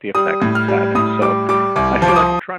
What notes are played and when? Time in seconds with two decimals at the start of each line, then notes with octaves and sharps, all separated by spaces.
0.15 G3 D#6
0.42 A2
0.55 F6
0.68 G3
0.95 A2 D#6
1.22 G3 D6
1.49 G3 D6
1.76 C2 D6
2.02 F3
2.08 D6
2.16 D#6